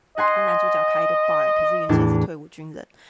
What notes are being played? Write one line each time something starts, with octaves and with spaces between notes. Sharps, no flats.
D#5 F#5 G#5 C6
E2 A2 D4